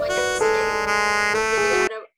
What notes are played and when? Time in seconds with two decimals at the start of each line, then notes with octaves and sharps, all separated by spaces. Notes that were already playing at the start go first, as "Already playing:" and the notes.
Already playing: D5 E5
0.09 F#4
0.17 B4
0.40 G#3 A4
0.87 G#3
1.34 A3 A4
1.58 G#4
1.72 F#4